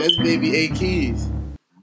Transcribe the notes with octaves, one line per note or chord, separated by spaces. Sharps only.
B2 G#3 B3 C4
C#2 G#2 D3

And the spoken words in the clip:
That's baby A keys.